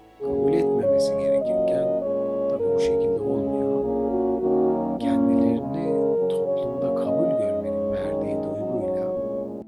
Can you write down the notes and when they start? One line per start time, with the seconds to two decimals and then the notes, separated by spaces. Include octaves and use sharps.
0.22 C#3 F#3 A#3 C#4 G#4
0.81 C#3 G#3 C#4 C#5
1.41 A#2 F#3 A#3 C#4 D#5
2.01 A#2 G#3 C#4 C#5
2.60 C#3 F#3 C#4 A#4
3.20 C#3 G#3 C#4 G#4
3.49 G#4
3.79 A#2 A#3 C#4
4.09 F#4
4.38 F#2 D#3 F#3 A#3 C#4 F#4
4.97 A#2 A#3 C#4
5.57 C#3 G#3 C#4
5.86 A#4
6.16 F#2 C#3 F#3 C#4
6.46 C#5
6.75 F#2 C#3 A#3 C#4
7.05 D#5
7.35 G#2 G#3 C#4
7.64 C#5
7.94 F#2 D#3 G#3 C#4
8.24 D#5
8.53 G#2 F#3 C#4
8.83 C#5
9.13 A#2 G#3 C#4